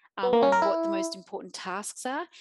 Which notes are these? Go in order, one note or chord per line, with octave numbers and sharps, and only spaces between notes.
B3
A#3
C#4
A#4
E4